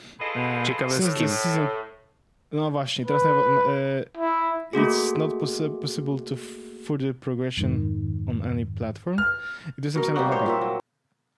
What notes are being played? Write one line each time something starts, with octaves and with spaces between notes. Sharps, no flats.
E4 F4 G#4 A4 B4 D#5
A2
B4
E4
A3 A#3 F#4 G#4
F2 G#2 D#3
F6
B2 A#4
G3 A#3 D#4 F#4
C5 C#5
A#2 C4 E5
F#3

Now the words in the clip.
Uh, Ciekawe z kim. Season... No właśnie, teraz uh, it's not poss- possible to further progression on any platform. I to jest napisane, uwaga.